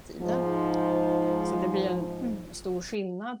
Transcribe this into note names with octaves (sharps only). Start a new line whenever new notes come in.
G#2 F3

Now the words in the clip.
tiden. Så det blir en mm. stor skillnad